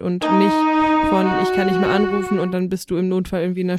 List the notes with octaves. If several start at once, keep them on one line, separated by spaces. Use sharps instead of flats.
D#4
F#4